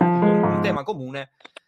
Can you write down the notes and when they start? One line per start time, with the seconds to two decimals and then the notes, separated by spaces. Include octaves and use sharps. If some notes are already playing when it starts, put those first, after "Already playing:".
0.01 F3
0.22 G#3
0.43 G#2